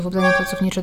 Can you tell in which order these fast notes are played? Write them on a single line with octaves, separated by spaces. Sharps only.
D6 C#5 G5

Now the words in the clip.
w ubranie pracownicze